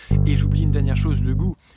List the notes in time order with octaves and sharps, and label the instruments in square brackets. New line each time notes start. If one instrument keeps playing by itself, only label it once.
[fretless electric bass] G1